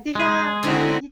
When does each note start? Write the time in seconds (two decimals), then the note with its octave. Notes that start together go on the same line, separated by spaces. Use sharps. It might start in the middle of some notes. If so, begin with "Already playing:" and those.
0.15 G#3 G#4
0.63 D3 C4 D#4 E4 F#4